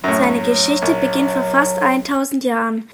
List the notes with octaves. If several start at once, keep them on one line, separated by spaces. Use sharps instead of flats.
F#2 A2 F#3
A#1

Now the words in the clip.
Seine Geschichte beginnt vor fast 1000 Jahren.